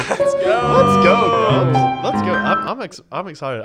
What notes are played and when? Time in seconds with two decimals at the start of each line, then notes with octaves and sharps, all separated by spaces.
0.20 C#5
0.45 F#4
0.61 D2
0.76 G2
1.05 D7
1.33 C5
1.49 C3
1.75 G5
2.13 G#2
2.34 G6
2.48 E6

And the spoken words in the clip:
Let's go. Let's go, Grubs. Let's go. I'm I'm, ex- I'm excited.